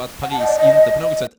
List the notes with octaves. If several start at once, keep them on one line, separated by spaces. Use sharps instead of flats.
F#5
A5
D#5
D5
D#5